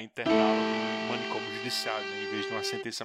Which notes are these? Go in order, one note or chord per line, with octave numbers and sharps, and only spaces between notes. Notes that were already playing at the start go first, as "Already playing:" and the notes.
A3 E4 G4 F#5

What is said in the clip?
interná-lo num manicômio judiciário, né, em vez de uma sentença